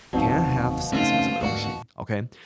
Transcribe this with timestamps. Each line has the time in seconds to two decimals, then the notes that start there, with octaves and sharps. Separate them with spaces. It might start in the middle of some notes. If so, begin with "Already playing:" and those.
0.13 F1 D#2 B2 F3 F#3 C4 D#4
0.92 C#3 A3 C4 C#4 D#4 F4 C5
1.41 D2 G#2 A#3 F#4 D5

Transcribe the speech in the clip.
Can I have 什么什么什么东西？OK。